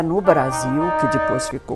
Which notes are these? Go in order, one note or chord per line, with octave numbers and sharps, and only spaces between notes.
D4 G5
D#4
D#4 D5
D5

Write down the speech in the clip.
no Brasil, que depois ficou